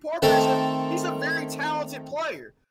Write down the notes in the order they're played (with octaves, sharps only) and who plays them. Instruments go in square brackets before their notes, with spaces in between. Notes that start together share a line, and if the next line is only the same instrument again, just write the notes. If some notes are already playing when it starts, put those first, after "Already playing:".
[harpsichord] D#3 A3 C4 A4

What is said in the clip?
Parker is a he's a very talented player